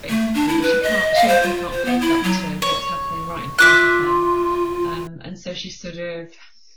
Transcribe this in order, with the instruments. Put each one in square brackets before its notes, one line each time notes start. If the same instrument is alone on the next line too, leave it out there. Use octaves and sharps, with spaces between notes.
[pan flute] A3
D4
E4
B4
D#5
F5
C5
F4
C5
B3
E4
F#3
[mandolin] C#5
[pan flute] F4 [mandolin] E5 D6 F#6